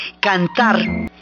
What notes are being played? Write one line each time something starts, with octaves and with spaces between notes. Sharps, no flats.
A#5
A3
E2 F3 C7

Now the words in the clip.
Cantar